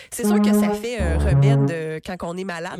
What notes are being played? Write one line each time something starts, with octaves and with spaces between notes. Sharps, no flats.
G#3
D2
C#3